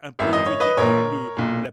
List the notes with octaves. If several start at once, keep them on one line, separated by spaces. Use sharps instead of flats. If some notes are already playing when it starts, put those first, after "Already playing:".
G#1 F#2 E3 E5
D#5
C#5
B4 D#5
A#1 A#2 A#4 C#5
B1 A#2